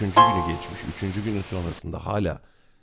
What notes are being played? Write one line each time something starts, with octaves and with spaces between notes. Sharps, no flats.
F3 A3 G#5 C6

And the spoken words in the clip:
günü geçmiş, 3. günün sonrasında hala